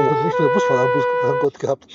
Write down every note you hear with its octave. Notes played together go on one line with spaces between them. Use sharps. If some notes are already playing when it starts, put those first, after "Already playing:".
Already playing: A4
B4